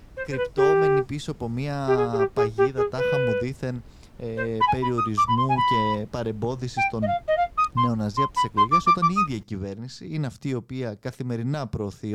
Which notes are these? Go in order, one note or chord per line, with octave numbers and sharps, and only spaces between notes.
C5
C5
B4
G4
G4
G#4
G#4
G4
G#4
G4
G#4
B4
C5
B5
G#5
B5
D#6
D6
B5
C6
G#5
B5
G5
D#5
F5
D#5
F5
D#6
C6
C6
B5
C6
D6
D6
D6
D#6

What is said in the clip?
κρυπτόμενοι πίσω από μια παγίδα τάχα μου δήθεν ε, περιορισμού και παρεμπόδισης των νεοναζί από τις εκλογές όταν η ίδια η κυβέρνηση είναι αυτή η οποία καθημερινά προωθεί